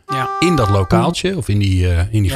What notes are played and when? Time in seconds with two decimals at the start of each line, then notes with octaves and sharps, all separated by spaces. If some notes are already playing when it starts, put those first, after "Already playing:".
0.09 G4
0.92 F3